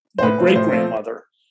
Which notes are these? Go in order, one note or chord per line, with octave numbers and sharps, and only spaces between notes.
C5
A2 B4
F3 A3 C4
A2 C5
F3 A3 C4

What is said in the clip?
my great grandmother.